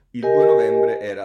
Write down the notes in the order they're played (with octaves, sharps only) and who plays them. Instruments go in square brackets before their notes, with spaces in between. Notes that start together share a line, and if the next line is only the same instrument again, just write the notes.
[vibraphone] G4 A#4 D#5 G#5